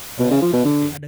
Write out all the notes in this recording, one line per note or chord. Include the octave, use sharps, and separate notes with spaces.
B2
C#3
F3
B2
D3